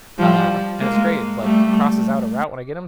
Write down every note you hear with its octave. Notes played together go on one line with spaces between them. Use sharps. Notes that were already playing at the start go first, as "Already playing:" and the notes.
F3 G3
G#3 A#3
G3 A3